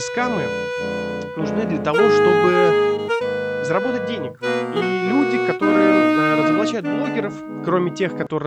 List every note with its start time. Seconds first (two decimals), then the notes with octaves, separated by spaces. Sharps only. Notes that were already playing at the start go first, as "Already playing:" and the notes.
Already playing: B4
0.16 F2 D3 G#3
0.77 F2 D3 G#3
1.37 F2 D3 G#3
1.94 A#4
1.98 G#2 D#3 A#3 G#4
2.59 G#2 D#3 A#3
2.97 G#4
3.08 A#4
3.20 G#2 D#3 A#3 B4
3.81 G#2 D#3 A#3
4.41 B2 A#3 B4
4.74 G#4
4.82 F#4
5.02 B2 A#3
5.62 B2 A#3 D#4
6.24 B2 A#3
6.84 D3 G#3 B3 D4
7.04 D4
7.25 D#4
7.44 D3 G#3 B3
8.06 D3 G#3 B3